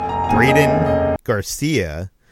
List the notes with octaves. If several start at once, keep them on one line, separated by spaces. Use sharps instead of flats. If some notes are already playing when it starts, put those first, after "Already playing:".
Already playing: F1 G#5
A#5
A#5
D#2 C#3 G#5
D#5
F1
D#5